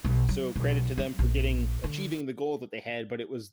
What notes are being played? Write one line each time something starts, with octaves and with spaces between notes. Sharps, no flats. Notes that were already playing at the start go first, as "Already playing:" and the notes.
B1
F#3
B1
F#3
A#1
D3